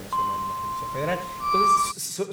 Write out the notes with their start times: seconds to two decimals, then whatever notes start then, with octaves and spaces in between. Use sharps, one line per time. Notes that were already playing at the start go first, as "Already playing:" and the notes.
0.13 C6
1.42 D6